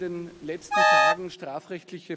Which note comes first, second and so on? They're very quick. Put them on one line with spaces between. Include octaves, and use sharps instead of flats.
G#5 D#6 D#5 A5